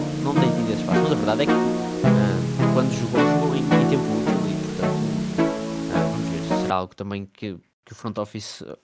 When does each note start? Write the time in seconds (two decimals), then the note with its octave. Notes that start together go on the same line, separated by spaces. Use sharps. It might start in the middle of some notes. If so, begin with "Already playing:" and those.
Already playing: D3 F3 A#3 D#4
0.35 D3 F3 A#3 D#4
0.91 F3 A#3 D#4 F#4
1.47 F3 A#3 D#4 F#4
2.04 C3 E3 G#3
2.59 C3 E3 G#3
3.15 E3 A3 D4 F#4
3.71 E3 A3 D4 F#4
4.26 D#3 F#3 A3
4.82 D#3 F#3 A3
5.38 E3 A3 C#4 E4
5.94 E3 A3 C#4 E4
6.50 F#3 A#3 D#4 F#4